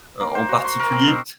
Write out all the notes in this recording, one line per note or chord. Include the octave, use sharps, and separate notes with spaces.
A#3
C5
F#4
C6
A#4
C4
B2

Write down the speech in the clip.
en particulier.